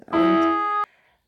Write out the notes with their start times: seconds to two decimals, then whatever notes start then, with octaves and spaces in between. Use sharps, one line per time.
0.13 E4 G#4